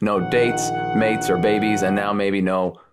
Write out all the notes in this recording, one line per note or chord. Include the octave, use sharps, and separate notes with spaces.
A#1 D#3 F#5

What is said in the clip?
no dates, mates, or babies, and now maybe no